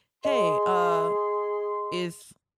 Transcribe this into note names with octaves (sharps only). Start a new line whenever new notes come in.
G#4 D#5 C6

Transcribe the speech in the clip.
hey uh is